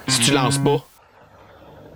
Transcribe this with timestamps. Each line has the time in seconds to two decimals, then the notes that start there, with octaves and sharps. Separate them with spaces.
0.08 C3
0.18 A#2
0.28 C#3